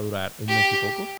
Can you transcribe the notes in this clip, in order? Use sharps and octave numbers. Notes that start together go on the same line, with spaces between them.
G4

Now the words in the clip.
durar un mes y poco.